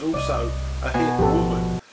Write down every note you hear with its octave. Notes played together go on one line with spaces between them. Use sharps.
C2 D5 D#5
B2 G#5
A1 G#2 F3 G4 A4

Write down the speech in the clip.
also a hit woman,